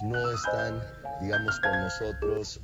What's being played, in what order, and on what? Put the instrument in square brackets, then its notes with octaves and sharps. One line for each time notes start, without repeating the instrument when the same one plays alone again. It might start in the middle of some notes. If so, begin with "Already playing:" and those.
Already playing: [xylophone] F#5
[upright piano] F#6
E6
D#6
[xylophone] C5 D#5 G#5 B5 E6 [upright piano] G6
[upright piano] G6
[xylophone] C#5 F5 G#5
[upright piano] G6
F6
[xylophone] C5 F5 A5 [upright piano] G#6
[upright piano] G#6
[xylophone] G#4